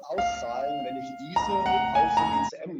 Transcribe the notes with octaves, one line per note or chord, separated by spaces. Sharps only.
F5
A#5
F#5
G#5
A#5